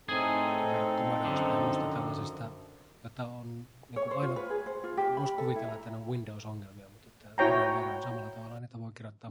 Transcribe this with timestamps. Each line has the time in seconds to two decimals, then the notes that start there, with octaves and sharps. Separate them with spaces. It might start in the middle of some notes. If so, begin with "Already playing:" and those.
0.09 A2 C4 D#4 G#4 A4 G#5
1.24 F#2 D3 F3
3.96 C#5
4.11 C5
4.23 F4
4.36 B4
4.50 G#4
4.66 C5
4.84 F4
4.97 G4
5.17 B5
5.38 A4
5.56 E4
5.69 A#5
7.38 E4 F#4 C#5 G5 A#5